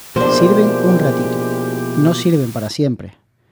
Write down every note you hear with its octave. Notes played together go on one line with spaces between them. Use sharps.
B2 F3 G#3 A#3 D4 E4 G4 C5